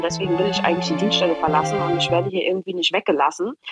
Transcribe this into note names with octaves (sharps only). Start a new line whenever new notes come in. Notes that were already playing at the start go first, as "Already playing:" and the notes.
Already playing: E4 A4 C5
E3
D#3 G#4 C#5 F#5 A5
E3
F3
G3
F#3
F3
C#4 F4 A4 D5
E3 G4 C5 F5
D#3
D3
D3
C3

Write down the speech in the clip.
Deswegen will ich eigentlich die Dienststelle verlassen und ich werde hier irgendwie nicht weggelassen.